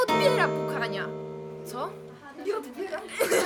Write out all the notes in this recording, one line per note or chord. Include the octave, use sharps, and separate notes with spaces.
D#2 A3 D#4